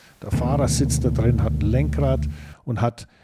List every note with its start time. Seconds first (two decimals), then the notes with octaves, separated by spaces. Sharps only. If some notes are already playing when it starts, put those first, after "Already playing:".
0.32 D2 B2 D#3 A#3